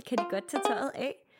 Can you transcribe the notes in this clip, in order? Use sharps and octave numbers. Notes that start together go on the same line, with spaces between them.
F4
G4
G#4